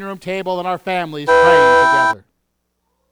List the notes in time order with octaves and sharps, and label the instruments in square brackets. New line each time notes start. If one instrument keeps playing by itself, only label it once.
[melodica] E4 G5 [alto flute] B4